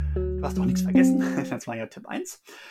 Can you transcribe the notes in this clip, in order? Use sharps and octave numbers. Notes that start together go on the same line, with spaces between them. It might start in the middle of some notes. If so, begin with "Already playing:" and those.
Already playing: D2
F#3
F#3
C4